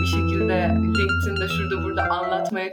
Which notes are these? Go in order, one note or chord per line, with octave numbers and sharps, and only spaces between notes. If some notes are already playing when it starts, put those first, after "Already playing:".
Already playing: F2 E6
E3
A3
F2
E2 F6
F6
E2
F6
E2 E6
E3
G5
F3 F5
E5
F3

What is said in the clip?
bir şekilde LinkedIn'de şurada burada anlatmaya